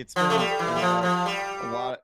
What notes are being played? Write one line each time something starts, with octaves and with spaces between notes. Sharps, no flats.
F3
A3
G3
E3
G3
F3
F3
G3